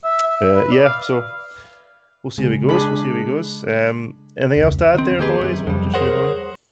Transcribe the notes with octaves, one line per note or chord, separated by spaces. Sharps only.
E5
E5
E5
B4
D5
F5
C#3 G#3
D4 G#4 B5
E1 C#2
D#3 C4
D#3 A#3 G4 G#4 B4
B1 F#2
F2 G3
G#4 A#4 C5 C#5 F#5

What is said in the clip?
uh, yeah, so we'll see how he goes. We'll see how he goes. Um, anything else to add there, boys, or we'll just move on?